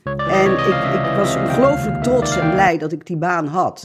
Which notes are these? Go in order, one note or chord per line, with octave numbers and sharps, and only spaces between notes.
C#2 C#5
D5
E3
D#5
C3 C#5
D#5
C#2
F5
C#2 E5
E3 D#5
C3 E5
F5
C#2
G5
D#2 F5
D#2
D#3 E5
D#3 D5
F5
D#2 G5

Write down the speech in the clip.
En ik, ik was ongelooflijk trots en blij dat ik die baan had.